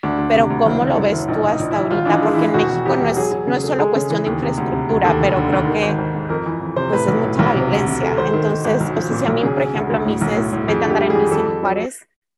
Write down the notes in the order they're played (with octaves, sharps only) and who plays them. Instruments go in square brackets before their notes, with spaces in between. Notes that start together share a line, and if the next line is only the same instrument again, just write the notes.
[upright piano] D2 D4
D2
C3
D2
F#1
F#1
F#2
F#1
A#1 D#4
A#1
D#4
A#1
A#1 E4
G#1 F4
E3 D4
D#4
G#3
E3 E4
E1 F#4
E1
E2 G4
E1
F#3 G#4
F#3
C#3
A3
G#3 G#4
C#3
E3
D#2
C3
D2
C3
D2
D#2 A4
F1
D3
D#2
D#3
G#1
G#1
G#2
F2 A#4
E3
F2
C3 C5
A2 B4
B1
A2
B1
C3
D2
C3
A3
G#1 C5
D#3
D#3
G#1
B1
F3
A#2
B1
C#3 G#4
C#3
D2
D2
A2
B1
A2
A2
F2 G#4
D3
G4
G3
G#4
F2
F2 A4
F2
F#3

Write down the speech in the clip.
Pero ¿cómo lo ves tú hasta ahorita? Porque en México no es, no es solo cuestión de infraestructura, pero creo que pues es mucha la violencia. Entonces, o sea, si a mí, por ejemplo, me dices, vete a andar en bici en Juárez,